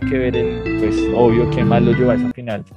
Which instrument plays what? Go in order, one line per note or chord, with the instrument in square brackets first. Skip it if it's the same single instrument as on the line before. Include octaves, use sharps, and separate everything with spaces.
[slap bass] G#1 G#2 [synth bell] C4
[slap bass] G#1 G#2
[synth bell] A4
[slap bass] A#1 A#2
[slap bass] A1 A2 [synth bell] E4
[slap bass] A#1 A#2
[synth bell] A4
[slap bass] C2 C3
[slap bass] B1 B2 [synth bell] D3
[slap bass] A#1 A#2
[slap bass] C2 C3 [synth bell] G3
[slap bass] A#1 A#2
[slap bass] B1 B2 [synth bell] B3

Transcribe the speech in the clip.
que ver el, pues obvio, quién más lo llevó a esa final,